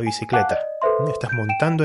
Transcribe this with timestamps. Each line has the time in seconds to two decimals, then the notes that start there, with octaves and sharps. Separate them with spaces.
0.07 G#5
0.33 F5 F#5 G#5 A5 D6 F#6
0.50 D5 D#5
0.82 A4 B4 C5 E5 C6
1.29 G6 D7
1.49 G5 D7 E7